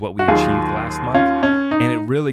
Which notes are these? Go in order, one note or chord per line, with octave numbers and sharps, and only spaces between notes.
F#4
D#2 D#3 F#3 F4 G#4
C#4 F4
C#4
D#4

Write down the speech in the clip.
what we achieved last month and it really